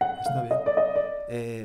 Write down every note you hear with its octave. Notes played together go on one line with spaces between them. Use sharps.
F#5
F5
D#5
D5
D#5
D5